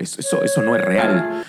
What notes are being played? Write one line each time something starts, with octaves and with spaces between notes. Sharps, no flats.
C#5
A3 F4 G#4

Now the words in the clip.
Eso, eso no es real.